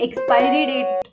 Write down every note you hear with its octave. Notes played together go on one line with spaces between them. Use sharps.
C5
C#5
F#5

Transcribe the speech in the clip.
expiry date